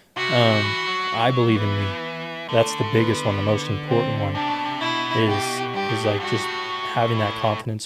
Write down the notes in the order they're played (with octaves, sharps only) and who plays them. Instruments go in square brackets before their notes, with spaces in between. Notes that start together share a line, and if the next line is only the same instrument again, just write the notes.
[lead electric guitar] C3 [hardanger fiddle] F#4
[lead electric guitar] E3
F#3
[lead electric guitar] E3 [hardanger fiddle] B3
[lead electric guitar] D3 [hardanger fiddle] A3
[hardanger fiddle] B3
C4
[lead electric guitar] C3 [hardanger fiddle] D4
[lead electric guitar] B2
C3
[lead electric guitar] B2 [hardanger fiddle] E4
[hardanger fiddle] G4
[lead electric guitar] G2 [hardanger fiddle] G4
[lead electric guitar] A2
B2
[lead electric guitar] G2 [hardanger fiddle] F#4
[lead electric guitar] A2
[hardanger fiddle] E4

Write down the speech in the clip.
Um, I believe in me. That's the biggest one, the most important one is is like just having that confidence.